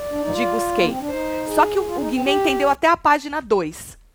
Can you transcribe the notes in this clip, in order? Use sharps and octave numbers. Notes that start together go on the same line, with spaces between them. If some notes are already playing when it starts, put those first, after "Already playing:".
Already playing: D5
D4
D#4
F4
A#3
C4
D4
D#4 C5
G#4
F4
D#4
C4
G4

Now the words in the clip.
de Gusquei. Só que o, o Guimê entendeu até a página 2.